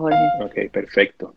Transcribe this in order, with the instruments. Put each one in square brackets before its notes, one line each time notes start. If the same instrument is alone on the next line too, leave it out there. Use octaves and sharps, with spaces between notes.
[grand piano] F5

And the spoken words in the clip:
Jorge. Ok, perfecto.